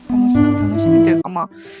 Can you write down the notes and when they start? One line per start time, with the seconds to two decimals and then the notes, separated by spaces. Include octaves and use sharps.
0.09 B3
0.35 G#2 D4
0.60 G#2
0.72 E4
0.85 E3